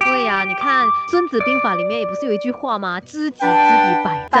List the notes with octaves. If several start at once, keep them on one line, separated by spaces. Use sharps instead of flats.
G4
D6
D5
D4 B4 F#5 G5 A5